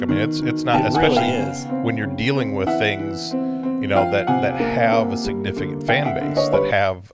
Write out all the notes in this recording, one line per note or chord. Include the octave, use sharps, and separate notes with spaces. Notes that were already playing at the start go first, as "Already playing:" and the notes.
Already playing: B2
D#3
D#3
D#3 G5 A5
F#5 G#5
B3
F5 G5
C#3
C4
C#3
C4
E3 E5 F#5
E3
C4
C4
F3 F5 G5
C3 F#5 G#5
A#3
A#3
G3
D3
D3 F5 G5
E5 F#5
D3
C#5 D#5
G3 B4 C#5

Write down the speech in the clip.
I mean, it's it's not It especially really is. when you're dealing with things, you know that that have a significant fan base, that have